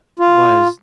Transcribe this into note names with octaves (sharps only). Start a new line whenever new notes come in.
F4